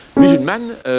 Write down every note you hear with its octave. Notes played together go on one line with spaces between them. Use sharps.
C#4